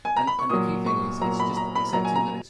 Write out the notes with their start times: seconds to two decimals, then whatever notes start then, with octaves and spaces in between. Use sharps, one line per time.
0.05 G#5
0.16 A#5
0.27 B5
0.39 C#6
0.49 A#2 F#3 D#6
0.86 C#6
1.21 A#2 F#3 A#5
1.40 B5
1.57 A#5
1.75 B5
1.93 A#2 F#3 A#5
2.05 G#5
2.15 A#5